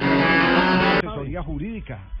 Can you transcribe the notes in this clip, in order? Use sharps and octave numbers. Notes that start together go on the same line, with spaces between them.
F#2 C#3
E3
F2 F3
F#3
D3 G3